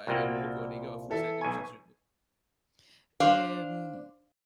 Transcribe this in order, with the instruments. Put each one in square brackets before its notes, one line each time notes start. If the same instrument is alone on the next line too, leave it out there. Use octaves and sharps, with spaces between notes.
[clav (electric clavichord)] C2 A#2 A#3 [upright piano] F#4 G5
[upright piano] E3 A4 E5
[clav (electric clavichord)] B1 G#5 [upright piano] C#6
[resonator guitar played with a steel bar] D4 C5 F5